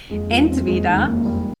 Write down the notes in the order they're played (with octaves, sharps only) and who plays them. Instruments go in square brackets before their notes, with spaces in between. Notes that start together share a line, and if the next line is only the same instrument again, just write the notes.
[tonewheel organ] F2 [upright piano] G#3
[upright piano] F4
[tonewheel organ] E2
[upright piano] C4
[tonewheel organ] F2
[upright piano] G#3
[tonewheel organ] E2 [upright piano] D#3
[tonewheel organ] F2 [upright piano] A#3
[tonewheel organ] F#2
[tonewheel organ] F2 [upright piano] G3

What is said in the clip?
entweder